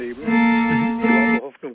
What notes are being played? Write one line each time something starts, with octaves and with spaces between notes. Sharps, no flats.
A#3 A4
A#3 A4